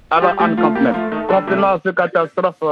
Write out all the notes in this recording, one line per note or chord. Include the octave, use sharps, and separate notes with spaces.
F4
G3 G4
G3 A3 G4
F3 A3 F4
G3 A#3 G4
F3 A3 F4
D#3 A3 D#4
D3 G3 D4
C3 A3 C4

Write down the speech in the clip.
Alors, Anne Campnet, concernant cette catastrophe,